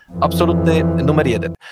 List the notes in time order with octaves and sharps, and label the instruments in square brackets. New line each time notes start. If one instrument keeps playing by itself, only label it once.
[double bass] F2 E3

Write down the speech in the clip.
absolutny numer jeden.